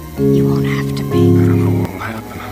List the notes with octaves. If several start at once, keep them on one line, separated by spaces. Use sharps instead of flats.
C#3 G#3 C#4 G#4
G#2 F3 C4 F4